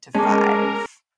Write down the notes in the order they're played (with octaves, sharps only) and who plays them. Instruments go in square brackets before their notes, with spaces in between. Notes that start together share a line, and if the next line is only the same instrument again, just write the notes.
[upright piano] G#3 [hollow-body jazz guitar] C#4 [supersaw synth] A#4 [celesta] A5 D6